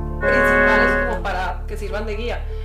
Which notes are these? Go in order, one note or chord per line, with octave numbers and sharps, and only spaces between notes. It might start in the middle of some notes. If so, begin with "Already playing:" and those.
G#3 B3 F#4 C5 C#5